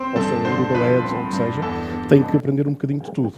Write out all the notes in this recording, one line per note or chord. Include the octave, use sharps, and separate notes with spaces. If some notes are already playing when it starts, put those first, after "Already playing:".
Already playing: C4 C5
G2 A4 A5
D3 C5 C6
F3 B4 B5
C4
G2
E2 A4 A5
E2
B2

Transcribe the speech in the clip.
ou só em Google Ads ou o que seja, têm que aprender um bocadinho de tudo.